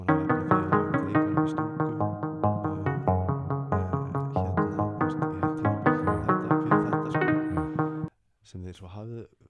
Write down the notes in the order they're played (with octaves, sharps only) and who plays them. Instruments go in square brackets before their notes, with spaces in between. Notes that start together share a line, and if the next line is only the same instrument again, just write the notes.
[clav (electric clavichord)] D#3 C#4
D#3 B3
D#3 F#3
D#3 G#3
D#3 C#4
D#3 D#4
D#3
D#3
D#3
G#2
D#3
G#2
D#3
C#3 F#4
F#2
C#3
C#3
F#2 G#3
C#3
C#3
F#2
D#3 G#3
G#2
D#3 B3
D#3
D#3
G#2 C#4
D#3 B3
G#2 G#3
D#3 F#3
D#3
D#3 G#3
D#3
D#3 D#4
F#4
D#4
D#3
D#3
D#3